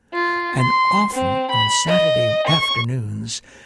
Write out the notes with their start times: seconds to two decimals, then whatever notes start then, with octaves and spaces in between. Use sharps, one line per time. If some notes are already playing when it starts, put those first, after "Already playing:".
0.14 F4
0.60 C6
1.13 C4
1.51 B5
1.88 D#5
2.47 C#6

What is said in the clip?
And often on Saturday afternoons,